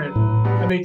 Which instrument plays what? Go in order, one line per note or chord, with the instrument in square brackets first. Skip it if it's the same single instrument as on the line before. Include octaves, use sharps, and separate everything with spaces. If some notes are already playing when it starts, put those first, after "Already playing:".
Already playing: [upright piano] F#3 B4
[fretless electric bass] A2
[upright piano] B2 G3 B3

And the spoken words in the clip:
and I mean,